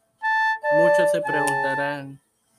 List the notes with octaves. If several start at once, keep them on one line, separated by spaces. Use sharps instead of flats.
A5
D5 A5
C#3 G#5 A5